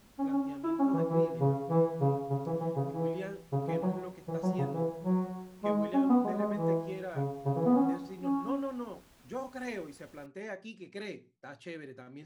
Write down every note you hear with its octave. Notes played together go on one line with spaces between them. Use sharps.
C#4
C#4
E4
C#4
E3
E3
C#3
E3
C#3
C#3
E3
E3
C#3
E3
C#3
E3
F#3
E3
F#3
C#3
E3
F#3
G#3
C#4
B3
G#3
G#3
E3
C#3
C#3
E3
B3
C#4
C#4